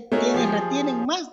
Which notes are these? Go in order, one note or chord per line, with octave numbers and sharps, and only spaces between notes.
A3 D#4 F#4 G#4 A#4 C#5
F3 G4 G#4